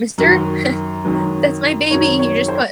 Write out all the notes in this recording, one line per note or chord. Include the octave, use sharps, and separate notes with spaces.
F#2 D#3 F#3
F#2 D#3 F#3
F#2 D#3 F#3 C#5
C#5
C5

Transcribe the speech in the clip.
mister. That's my baby you just put